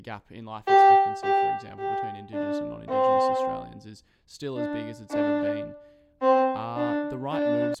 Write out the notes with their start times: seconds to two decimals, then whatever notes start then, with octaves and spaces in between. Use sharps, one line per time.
0.67 G4
1.24 G4
1.79 G4
2.34 D4
2.89 C4
4.56 D4
5.11 D4
6.22 C4
6.76 D4
7.32 D4